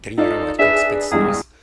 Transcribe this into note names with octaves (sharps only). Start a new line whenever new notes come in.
D#4 F4 A4 D5
D4 G#4 B4 E5
E2 G2 G#3 G#4